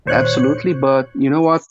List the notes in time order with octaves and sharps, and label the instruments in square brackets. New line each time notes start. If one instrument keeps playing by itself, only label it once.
[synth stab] D#2 A#2 C5 C#5 C#6 F#6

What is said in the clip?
Absolutely. But you know what?